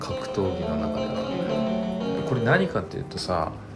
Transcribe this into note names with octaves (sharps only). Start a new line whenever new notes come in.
C4
G#2
F#3
A3
G#2
G#2 C4
C4
C#4
F#3
A3 C4
F#3
F#3
D#3 C#4
D#3
D#3
E2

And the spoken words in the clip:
格闘技の中では。うんうんこれ何かっていうとさ